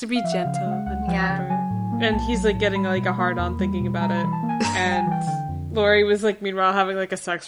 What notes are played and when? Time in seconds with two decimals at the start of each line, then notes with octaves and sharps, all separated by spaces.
0.16 F5
0.24 F3 E5
0.32 F#5
0.39 F5
0.45 C#3
0.55 F5
0.66 G#3
0.71 F#5
0.86 C#2 F#5
1.07 F3 G5
1.29 C#3 G5
1.50 F#3 G#5
1.71 A2
1.92 A#3
2.12 B1 A5
2.34 F#3
2.54 A2
2.75 G3 B5
2.97 B2
3.18 A#3
3.38 E2
3.59 G3
3.81 B2
4.01 G3 A#5
4.17 B5
4.22 E3
4.33 A5
4.43 A#3
4.49 G#5
4.64 G2 A#5
4.80 A#5
4.85 G3
4.91 G5
4.95 G#5
5.06 E3
5.11 G5
5.27 D3 G5
5.48 F2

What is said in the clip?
to be gentle and yeah. proper. And he's like getting like a hard on thinking about it. And Lori was like meanwhile having like a sex